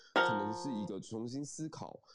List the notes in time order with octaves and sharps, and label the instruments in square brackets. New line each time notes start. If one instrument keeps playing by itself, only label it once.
[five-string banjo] F3 A#4 F#5 A#5